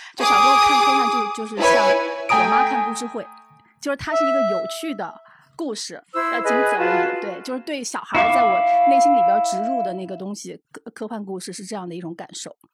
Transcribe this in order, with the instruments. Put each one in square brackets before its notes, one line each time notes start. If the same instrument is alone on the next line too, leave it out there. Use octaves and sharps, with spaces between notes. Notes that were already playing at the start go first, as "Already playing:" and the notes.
[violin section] G#4 D6 D#6
E4 B4 C#5 G#5
[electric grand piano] A3 G5 G#5 A#5 D#6 D7
[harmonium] E5
[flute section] E4 C5 E6
G#4 B4 D#5
F4 F#4 B4 A5
[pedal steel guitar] E4 F5 C#6 D6